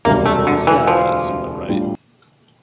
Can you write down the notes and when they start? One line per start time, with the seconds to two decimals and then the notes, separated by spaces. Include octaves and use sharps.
0.05 E1 D2 C3 G3 A#3
0.26 A3
0.47 D3
0.67 E3
0.87 F3
1.69 A2 G3 D4 F4